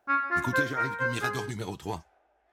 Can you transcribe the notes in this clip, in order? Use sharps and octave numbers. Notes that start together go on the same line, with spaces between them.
C#4
F4
C5
A#4
C5
G#4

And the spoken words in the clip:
Écoutez, j'arrive du Mirador numéro 3.